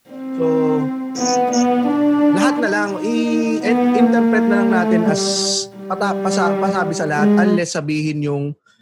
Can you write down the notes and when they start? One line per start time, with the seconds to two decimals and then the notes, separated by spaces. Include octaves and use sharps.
0.11 C4
1.17 B3
1.52 B3
1.87 D4
2.58 D#4
2.93 D#4
3.63 B3
3.99 A#3
4.70 A3
5.05 G3
5.76 G3
7.17 G#3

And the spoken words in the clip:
So lahat na lang i-interpret na lang natin as pata, pasa, pasabi sa lahat unless sabihin yung